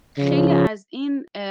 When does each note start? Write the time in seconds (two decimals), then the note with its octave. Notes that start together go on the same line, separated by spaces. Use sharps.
0.19 C#3 F3